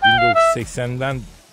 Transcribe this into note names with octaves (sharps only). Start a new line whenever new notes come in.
G5
F5
E5